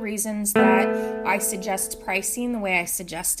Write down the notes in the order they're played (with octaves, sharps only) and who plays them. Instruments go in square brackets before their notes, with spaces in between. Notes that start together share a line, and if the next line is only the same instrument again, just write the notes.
[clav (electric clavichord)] A3 B3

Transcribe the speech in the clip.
reasons that I suggest pricing the way I suggest